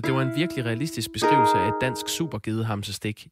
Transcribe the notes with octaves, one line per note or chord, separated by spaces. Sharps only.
E4 F5 B5
D#4 G#4 A#4 D#5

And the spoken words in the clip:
Det var en virkelig realistisk beskrivelse af et dansk supergedehamsestik.